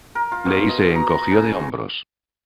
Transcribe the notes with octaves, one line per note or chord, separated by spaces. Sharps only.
A#4
F4
B2
D#5
A#5
C#3